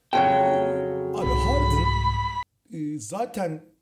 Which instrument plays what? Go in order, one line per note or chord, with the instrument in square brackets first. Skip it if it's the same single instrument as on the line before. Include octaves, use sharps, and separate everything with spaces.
[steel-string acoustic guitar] F2 C#3 F#3 [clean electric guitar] G5
[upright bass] C2 G#2 [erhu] B5